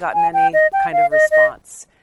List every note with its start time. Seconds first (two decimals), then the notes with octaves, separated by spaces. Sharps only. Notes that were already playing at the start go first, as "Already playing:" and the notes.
0.14 G#5
0.34 G5
0.53 D#5
0.73 G5
0.92 F5
1.12 D#5
1.31 D#5